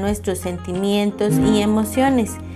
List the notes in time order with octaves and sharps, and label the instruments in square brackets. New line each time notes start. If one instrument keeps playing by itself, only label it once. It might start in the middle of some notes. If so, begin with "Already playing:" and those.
[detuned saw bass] D#3 [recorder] C4